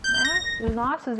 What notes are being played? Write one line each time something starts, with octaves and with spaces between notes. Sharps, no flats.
G6
G6
A#6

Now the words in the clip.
né? Os nossos